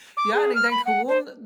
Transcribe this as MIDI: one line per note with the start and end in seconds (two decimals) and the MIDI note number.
0.17 0.34 86
0.34 0.54 68
0.55 0.69 89
0.71 0.82 83
0.86 1.02 78
1.08 1.18 72